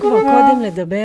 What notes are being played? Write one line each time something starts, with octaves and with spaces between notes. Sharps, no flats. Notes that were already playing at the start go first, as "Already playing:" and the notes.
G#4
A4
C#4